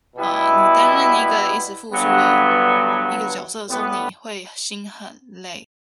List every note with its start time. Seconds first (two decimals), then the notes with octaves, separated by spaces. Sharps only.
0.16 B2 G3 B3 E4
1.91 G2 D3 F#3 B3
3.67 A2 G3 B3